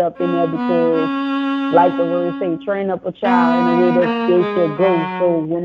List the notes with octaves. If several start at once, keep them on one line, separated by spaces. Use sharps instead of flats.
C#4
B3
C#4
B3
A#3
G#3
F#3